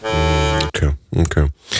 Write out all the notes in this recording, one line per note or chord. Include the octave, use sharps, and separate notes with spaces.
A2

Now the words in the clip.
Mm, okay, okay.